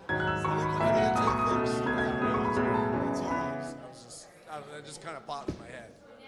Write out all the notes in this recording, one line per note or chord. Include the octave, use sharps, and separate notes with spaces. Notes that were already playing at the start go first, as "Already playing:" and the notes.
G#2 D#3 F#3 G#6
F#6
E6
G#2 D#3 F#3 C#6
B5
B1 A2 E3 E5
F#5
B1 A2 E3 D#6
C#6
D#6
C#2 B2 A3
C#2 B2 A3 G#6
G#6
B1 A2 G#3 B3 D#6
C#6
B5
B1 A2 G#3 B3 B5
A5
F#1 F#2 C#3 E3 B3
C#3 E3 B3 B5